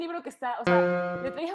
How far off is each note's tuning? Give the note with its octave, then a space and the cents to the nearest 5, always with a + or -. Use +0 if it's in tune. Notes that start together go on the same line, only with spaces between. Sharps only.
F3 +25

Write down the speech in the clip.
libro que está, o sea, le traía